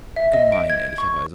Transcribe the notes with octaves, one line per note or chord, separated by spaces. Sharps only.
E5
D#5
D7
G#6
C#6